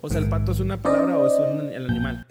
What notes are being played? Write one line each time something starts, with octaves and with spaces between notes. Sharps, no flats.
A#1 G#2 D#3
C#4 D#4 C5 D5 D#5
A#1 G6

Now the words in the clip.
O sea, ¿el pato es una palabra o es un, el animal?